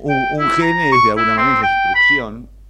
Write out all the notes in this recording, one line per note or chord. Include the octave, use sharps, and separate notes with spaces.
G5
E4
A#5
C#6
E4
C4
G5
B5